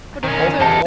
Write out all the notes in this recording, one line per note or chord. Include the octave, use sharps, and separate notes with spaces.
D#3 C#4
E2 G4 A4 D#5 A5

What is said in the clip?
Och du får ta ut lite